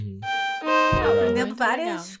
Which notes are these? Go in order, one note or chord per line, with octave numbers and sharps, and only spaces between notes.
G5
D#4 C5
A#4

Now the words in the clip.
Uhum. Legal, legal, aprendendo Muito várias legal.